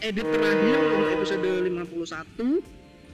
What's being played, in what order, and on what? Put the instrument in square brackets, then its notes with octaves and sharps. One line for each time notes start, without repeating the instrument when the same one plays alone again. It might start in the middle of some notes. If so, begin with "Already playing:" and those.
[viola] D#3 B4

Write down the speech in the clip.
edit terakhir untuk episode 51 uh,